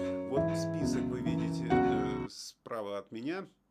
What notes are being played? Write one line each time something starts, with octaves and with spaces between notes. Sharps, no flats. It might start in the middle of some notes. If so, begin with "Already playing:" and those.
Already playing: F#2 F#3 C#5
G#2 E3 E4 E5
C#2 B2 F#3
F#2 E3
C#2 B2 F#3 F#4 F#5